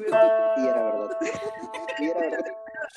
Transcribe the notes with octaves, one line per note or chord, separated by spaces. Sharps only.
A3 E5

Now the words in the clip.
Y era verdad. Y era verdad.